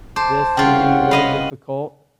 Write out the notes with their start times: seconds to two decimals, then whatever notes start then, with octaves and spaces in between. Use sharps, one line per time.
0.16 C5 A5 D6
0.57 C2 C#3 F4 C#5 F#5 G5
1.11 B4 D#5 F5 B5